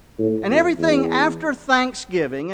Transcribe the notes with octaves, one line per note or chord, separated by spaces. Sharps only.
A2
F2
E2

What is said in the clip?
And everything after Thanksgiving,